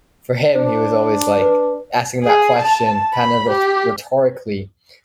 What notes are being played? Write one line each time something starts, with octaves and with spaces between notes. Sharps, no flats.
D4 C5
B4
G#4
A5
B5
G4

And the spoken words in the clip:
for him, he was always like asking that question kind of rhetorically